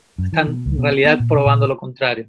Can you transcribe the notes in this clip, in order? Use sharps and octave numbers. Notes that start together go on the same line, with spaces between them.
F#2
E3
B2
C#2
B2
C#4
B3
A#2
C3
A#2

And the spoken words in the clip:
están en realidad probando lo contrario.